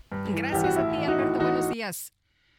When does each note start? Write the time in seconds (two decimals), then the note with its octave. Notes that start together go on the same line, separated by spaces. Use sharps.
0.12 G2
0.33 E3
0.52 A1 G4
0.64 F#4
0.76 A2 E4
0.97 A1
1.08 D#4 F#4
1.19 A2
1.40 A1 D#4 F#4